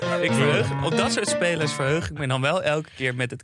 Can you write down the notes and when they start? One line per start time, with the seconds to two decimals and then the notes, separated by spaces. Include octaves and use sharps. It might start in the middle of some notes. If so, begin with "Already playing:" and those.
0.02 F3
0.28 A#2
0.59 C#3
0.91 A#3
1.07 F4
1.27 D4
1.61 D3